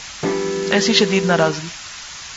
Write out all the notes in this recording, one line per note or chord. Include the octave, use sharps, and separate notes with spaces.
E3 F3 G3 B3 D4 E4